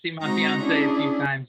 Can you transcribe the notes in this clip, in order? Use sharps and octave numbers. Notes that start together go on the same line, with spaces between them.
G#3 C4 D#4 F#4 A#5 C#6
C#4 D4 E4 G#4